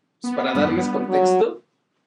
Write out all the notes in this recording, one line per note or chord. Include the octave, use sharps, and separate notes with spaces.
B3
G3 D4
F#3